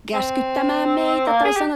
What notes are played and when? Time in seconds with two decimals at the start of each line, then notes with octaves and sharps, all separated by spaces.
0.14 C4
1.27 A#3
1.45 G#4
1.56 G4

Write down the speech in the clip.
käskyttämään meitä tai sanoa,